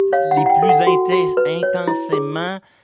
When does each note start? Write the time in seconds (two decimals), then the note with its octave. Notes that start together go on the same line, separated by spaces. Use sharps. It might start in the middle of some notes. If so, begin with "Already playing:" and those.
Already playing: G4
0.13 C#5 F5
0.31 F#5
0.37 E4
0.46 F#5
0.50 G5
0.62 A4
0.69 F#5
0.87 F#4
1.12 F#4
1.37 B4
1.63 C#5
1.87 E4
2.13 G#4